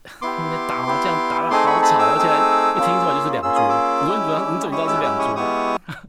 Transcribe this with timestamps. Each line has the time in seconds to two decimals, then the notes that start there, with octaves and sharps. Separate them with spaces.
0.22 B3 E4 G4 C6 D6
0.86 B3 E4 G4
1.50 A3 C4 D#4 G#4 C6 D6
1.67 B5 C#6
1.82 A5 B5
1.99 D6 E6
2.15 A3 C4 D#4 G#4
2.79 A#3 C#4 F4 G#4
3.43 A#3 C#4 F4 G#4 E6
3.56 D#6
3.69 D6 E6
4.07 G#3 C#4 E4 G4
4.71 G#3 C#4 E4 G4 C#6 D#6
4.87 D6 E6
5.03 D6 E6
5.19 C#6 D#6
5.36 G#3 B3 E4 G4 C#6 D#6